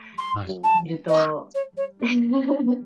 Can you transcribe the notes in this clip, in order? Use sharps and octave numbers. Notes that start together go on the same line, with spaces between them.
C6
A5
D#5
C#5
C#5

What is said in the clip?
はい、見ると、